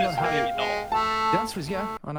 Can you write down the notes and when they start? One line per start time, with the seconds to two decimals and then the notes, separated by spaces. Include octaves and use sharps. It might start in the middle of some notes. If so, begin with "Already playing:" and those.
Already playing: F5
0.18 A#3 G5
0.55 G#3
0.92 A3 A5
1.66 A3